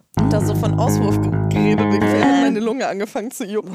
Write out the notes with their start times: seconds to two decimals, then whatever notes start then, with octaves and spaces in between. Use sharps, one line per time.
0.17 G#1
0.41 G#1
0.64 G#1
0.87 G#2
1.10 G#1
1.32 G#1
1.56 G#2
1.78 G#2
2.02 G#2
2.24 C#4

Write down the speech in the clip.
Du hast so von Auswurf ge- geredet, irgendwie Bäh. hat meine Lunge angefangen zu jucken.